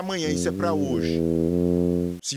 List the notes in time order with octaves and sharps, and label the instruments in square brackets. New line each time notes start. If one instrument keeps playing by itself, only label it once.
[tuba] F2
G2
E2
F2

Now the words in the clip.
amanhã, isso é para hoje. Se